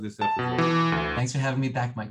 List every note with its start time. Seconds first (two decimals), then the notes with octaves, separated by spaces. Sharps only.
0.22 A5
0.39 B2
0.58 E3
0.92 D2